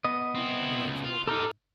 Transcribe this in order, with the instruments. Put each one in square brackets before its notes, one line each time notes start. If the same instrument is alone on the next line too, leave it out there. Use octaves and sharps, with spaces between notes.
[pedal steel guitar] B3 D#5
[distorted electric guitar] C4 E4
C#2
F4
[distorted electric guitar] D#4 G4 [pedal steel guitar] A4 A#5 F6